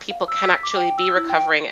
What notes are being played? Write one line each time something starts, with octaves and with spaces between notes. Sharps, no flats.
F5
E6
B6
D6
G5
E6
E4
G5